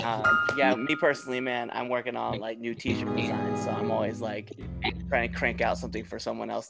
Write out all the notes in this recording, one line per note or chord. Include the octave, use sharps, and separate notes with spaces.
D#6 F6
G#2 B2
E2 G3 G#4
C2 F2